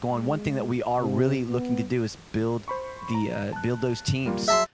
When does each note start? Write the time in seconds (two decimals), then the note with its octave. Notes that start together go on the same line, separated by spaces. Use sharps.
0.12 G#3
1.00 C3
1.50 B3
2.68 C5 B5 C#6
3.14 A#5
3.53 A5 F#6
4.26 G3 A#3 F4
4.48 F#3 G#4 E5 A5 C6